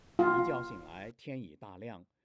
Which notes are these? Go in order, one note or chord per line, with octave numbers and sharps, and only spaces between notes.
F4